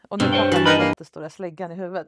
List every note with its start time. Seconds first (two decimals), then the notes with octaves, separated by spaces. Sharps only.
0.20 G2 B2 C4
0.33 C5 C#5 G5
0.52 E3 F#4 A5
0.66 D#4 A#4 B4 D#5 B5
0.78 A#3